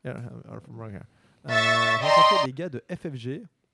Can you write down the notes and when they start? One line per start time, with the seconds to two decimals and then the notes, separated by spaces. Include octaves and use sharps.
1.52 E5 C#6 A6
2.03 D5 D#5 G5 A#5 C6